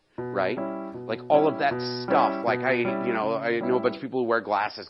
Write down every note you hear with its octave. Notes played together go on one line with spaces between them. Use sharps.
B2
G3 C#4 E4
B2
G3 C#4 E4
B2
G3 C#4 E4
B2
G3 C#4 E4
C#3
G3 C#4 E4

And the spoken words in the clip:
right? Like all of that stuff. Like I, you know, I know a bunch of people who wear glasses.